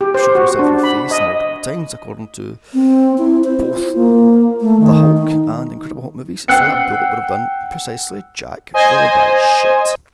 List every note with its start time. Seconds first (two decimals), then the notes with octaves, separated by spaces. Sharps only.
0.01 G4
0.14 C5
0.35 F#4
0.59 D4
0.83 B5
1.11 D#5
2.74 C4
3.18 E4
3.44 C5
3.74 F4
3.95 A#3
4.61 A3
4.80 D#3
5.18 D#4
6.48 F#5 G5 E6 F#6 C7 C#7
8.74 C5 D#5 G#5